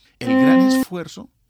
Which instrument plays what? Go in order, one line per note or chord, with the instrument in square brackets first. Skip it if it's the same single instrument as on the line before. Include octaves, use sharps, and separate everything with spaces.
[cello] C4